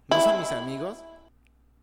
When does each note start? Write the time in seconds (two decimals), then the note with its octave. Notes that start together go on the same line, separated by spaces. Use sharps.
0.11 E4